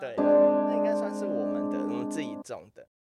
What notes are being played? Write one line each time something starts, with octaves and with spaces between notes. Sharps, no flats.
G#3 C4 D4